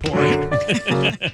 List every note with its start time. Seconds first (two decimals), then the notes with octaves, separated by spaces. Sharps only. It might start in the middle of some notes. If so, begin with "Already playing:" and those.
0.13 F#2 D3 F#3
0.52 D5
0.90 C#3 F#3 A#3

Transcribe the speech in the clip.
pork.